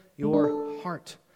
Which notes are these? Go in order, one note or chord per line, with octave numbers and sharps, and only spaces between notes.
G#3
D4
A4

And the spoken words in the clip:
your heart,